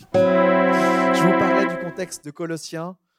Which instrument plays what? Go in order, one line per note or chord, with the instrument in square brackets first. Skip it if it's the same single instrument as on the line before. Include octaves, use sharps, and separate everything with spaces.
[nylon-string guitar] F#3 [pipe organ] C4 E4